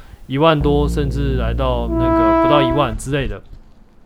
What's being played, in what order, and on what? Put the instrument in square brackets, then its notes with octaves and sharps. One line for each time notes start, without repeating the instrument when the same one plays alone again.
[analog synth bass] A#1
[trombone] E4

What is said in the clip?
一万多，甚至来到那个不到一万之类的。